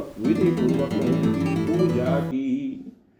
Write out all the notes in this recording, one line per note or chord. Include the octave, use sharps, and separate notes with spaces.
G2 A3
D4
E3
B3
E2 A3
G3
B2
B3
A2 G3
G3
E3
G3
G2 A3
D4
E3
G4
A2 E4
A4
E3
D5
G2 B4
E3